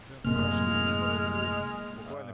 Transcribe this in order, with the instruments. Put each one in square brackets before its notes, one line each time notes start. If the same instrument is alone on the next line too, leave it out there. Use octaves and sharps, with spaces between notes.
[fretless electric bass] F#2 A2 C3 [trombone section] G#3 [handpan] A#3 [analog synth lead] F6